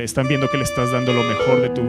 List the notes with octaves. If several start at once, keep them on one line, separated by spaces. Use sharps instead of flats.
D5 D6
G#4
A4 B4